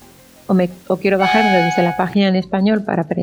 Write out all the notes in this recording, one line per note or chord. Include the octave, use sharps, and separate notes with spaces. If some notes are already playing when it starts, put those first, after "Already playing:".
F#5 G#5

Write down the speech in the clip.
o, quiero bajármelo desde la página en español para,